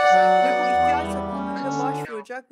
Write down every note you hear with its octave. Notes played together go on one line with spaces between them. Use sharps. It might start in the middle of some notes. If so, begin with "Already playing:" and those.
Already playing: D5 F#5
F#3
B3
E2
G3
C#4
D3